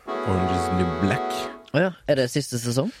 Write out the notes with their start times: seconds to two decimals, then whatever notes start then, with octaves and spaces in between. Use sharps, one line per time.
0.07 A3 B3 C#4 E4 F#4 G#4